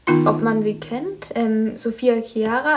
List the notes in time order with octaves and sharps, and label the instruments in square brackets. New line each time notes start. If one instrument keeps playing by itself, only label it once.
[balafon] D#3 B3 D#4 F4 C6